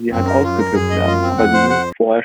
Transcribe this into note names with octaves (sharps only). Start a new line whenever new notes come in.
F#2 C4
A#4
F4
A#4
F#2 G#4
D#5
F4
C4
F2 F#5
C5
F#5